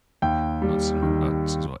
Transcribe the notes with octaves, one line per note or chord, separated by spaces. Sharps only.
D#2 G5
G3
D#3